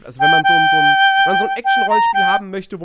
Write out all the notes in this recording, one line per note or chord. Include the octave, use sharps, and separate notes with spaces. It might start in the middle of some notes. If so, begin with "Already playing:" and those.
G5
G5
G5
A#5
G5